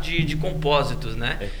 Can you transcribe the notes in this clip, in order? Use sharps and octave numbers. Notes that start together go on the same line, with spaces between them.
D#3 D4